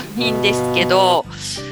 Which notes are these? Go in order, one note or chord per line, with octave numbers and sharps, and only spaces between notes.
B2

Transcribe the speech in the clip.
いんですけど